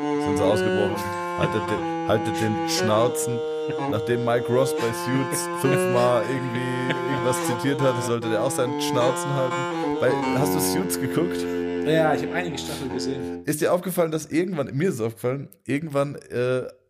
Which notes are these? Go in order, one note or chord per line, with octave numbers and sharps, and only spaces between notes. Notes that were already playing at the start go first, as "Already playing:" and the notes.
Already playing: D3
F#3
E3
F3
F3
E3
F#3
F3
E3
D#3
C#3
D3
D#3
F3
F#3
F3
E3
F3
D#3
F3
E3
D3
E3
F3
F3
E3
D3
D#3
C#3
C3
F#2
F2
E2
F#2
F2